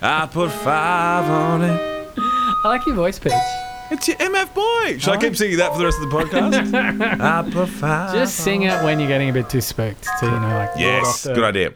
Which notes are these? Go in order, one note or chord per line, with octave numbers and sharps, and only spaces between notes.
G#3 A3 G#4 D#5
D#4 G4
F4
D#5
D#6
B4 F#5 B5
C5 D5 A5 A#5
A#4 C6 G#6
G#3 C4 G4
C2 C3 F4 C#5 F5 G#5
F#5 C6 D#6 G#6 A#6
C6 F6 G6 D7 D#7
A#4 C5 F5 A6
C#6
A#5 B5 C#6 D6 B6 C7